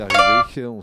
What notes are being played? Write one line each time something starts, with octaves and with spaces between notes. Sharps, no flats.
C#5 D5 F5